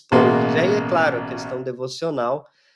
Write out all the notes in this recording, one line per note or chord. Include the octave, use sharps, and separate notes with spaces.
A1 B2 A#3 F#4 G#4 C6